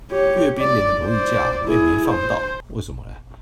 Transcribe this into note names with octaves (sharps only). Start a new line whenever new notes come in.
G4 C#5
D5
C5 D5
E4 G#4
C5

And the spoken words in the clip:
阅兵连的荣誉假我也没放到，为什么呢？